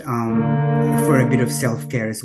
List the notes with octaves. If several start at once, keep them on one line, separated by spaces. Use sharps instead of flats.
D3 A#3